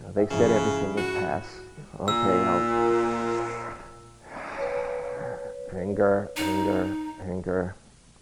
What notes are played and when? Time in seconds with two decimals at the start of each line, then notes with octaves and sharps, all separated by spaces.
0.16 E5 G5 D#6
0.30 F2 G#2 C#3 E4
0.44 B5 F#6
0.97 F#4
2.08 A#2 E6
4.57 B4 C#5
6.37 D#4